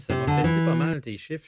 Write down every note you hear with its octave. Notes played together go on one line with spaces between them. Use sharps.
C3
D3
E3